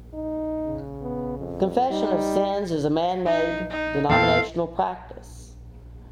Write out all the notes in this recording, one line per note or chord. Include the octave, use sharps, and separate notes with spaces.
D#4
C#3
B3
F2
G3 D#4
D#4
D#4
E2 A#2 C4 A4 F5 A5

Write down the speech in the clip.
Confession of sins is a man made denominational practice.